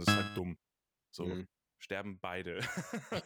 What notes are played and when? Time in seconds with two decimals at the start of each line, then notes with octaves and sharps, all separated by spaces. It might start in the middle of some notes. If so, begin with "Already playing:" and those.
0.07 G#2 E6 G#6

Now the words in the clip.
Das ist halt dumm. So, Mhm. sterben beide.